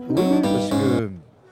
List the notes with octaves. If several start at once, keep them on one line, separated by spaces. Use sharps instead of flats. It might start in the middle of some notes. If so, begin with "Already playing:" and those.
Already playing: B3
D#4
F#3
D#4
G2 G3
D#4
G#2 G#3 C#4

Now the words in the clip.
oui, oui, parce que